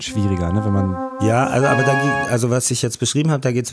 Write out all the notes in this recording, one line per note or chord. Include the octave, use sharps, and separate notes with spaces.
C4
C#3 C#5 G#5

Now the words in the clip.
schwieriger, ne? wenn man Ja, also aber da geht, also was ich jetzt beschrieben habe, da geht's